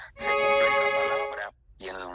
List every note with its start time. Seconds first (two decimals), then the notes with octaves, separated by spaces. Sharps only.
0.19 G#4 C#5